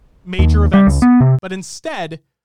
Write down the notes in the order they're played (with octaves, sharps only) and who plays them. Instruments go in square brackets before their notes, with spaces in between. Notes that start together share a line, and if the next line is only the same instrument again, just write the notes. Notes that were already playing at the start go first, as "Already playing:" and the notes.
[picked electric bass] D#2
G3
C#2
B3
C3